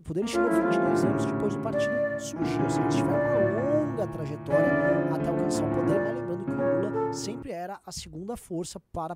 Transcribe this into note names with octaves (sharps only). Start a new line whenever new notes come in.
A#3
A3 C#4 F4
F3 A3 E4
F4
E3 G3
A#2 D3
A2 C#3
D5
E3
A#2 D3
C#3 E3
A#2 D3
A2 C#3
A#2 D5
A#2
A2
A#2
E3 D5
D3
C#3 E3
D3 F3
F3 A3
D3 F3
A2
A#2
C#3
A#2 D5
C#3
A#2 C#5
A4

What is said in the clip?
poder e chegou 22 anos depois do partido surgir, ou seja, eles tiveram uma longa trajetória até alcançar o poder, mas lembrando que o Lula sempre era a segunda força para